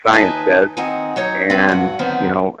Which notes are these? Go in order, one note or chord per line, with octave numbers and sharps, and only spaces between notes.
D#2 D#4 B4 E5 G#5 A5
D#3 C4 D#4 F#5 G#5
F#3 D#4 C#5 A#5
C4 B4
G2 F#4
D3 D#3 F#3 B3 C4